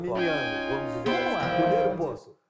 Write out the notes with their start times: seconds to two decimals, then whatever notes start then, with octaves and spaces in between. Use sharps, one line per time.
0.15 C#4 D#4 F4 G5 G#5
1.06 B3 E4 C5 G5
1.40 E2 D#3 F3 G3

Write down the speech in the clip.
arminianos, vamos dizer Vamos assim. lá, Primeiro ponto.